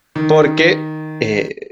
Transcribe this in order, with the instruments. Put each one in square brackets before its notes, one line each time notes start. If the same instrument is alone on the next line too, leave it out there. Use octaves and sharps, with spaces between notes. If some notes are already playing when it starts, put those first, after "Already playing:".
[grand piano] D#3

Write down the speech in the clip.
porque eh,